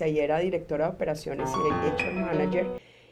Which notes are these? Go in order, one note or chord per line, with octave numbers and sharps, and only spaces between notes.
C3
C#6
F2
B3
D#7
E4
F#3
B3